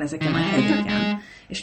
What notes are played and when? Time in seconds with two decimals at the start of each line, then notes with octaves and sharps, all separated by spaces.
0.21 D#3
0.33 E3
0.46 G3
0.57 G#3
0.89 G#3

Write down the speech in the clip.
ezeken a hegyeken. És